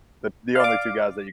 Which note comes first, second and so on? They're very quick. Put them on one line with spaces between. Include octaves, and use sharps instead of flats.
F5 D5 D6